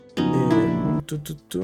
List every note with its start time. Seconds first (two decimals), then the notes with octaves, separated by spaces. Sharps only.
0.17 F2 C#3 F#3 B3 C#4 D#4
0.51 D4 E4
0.85 D#3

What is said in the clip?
Eh,